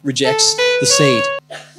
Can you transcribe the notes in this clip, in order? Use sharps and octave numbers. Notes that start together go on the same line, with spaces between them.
A4
B4
C#5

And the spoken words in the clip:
rejects the seed.